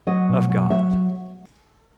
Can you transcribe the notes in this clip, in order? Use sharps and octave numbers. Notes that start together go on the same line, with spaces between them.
F#3 D#5
B2
F#3
F#3 E5